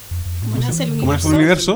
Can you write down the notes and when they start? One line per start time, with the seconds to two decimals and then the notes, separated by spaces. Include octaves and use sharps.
0.11 F2
0.25 F2
0.42 A2
0.57 B2
0.72 E3
0.89 D3
1.04 F2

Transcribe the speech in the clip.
Como ¿cómo se- nace el cómo nace el universo.